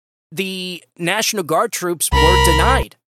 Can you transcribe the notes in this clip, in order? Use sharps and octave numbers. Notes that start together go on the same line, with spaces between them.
C2 A#4 B5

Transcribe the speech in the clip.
The National Guard troops were denied